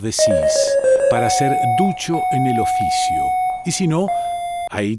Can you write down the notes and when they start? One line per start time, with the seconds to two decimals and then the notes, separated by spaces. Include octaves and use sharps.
0.19 D#5
0.31 C#5
0.43 D#5
0.56 C#5
0.67 C#5
0.84 C5
1.00 C#5
1.16 F#5
2.14 F#5
4.08 F5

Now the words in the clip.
decís, para ser ducho en el oficio. Y si no, ahí